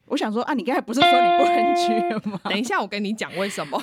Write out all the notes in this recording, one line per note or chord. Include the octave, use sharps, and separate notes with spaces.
F4 F5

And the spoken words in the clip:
我想说啊，你刚才不是说你不 NG 了吗？等一下，我跟你讲为什么。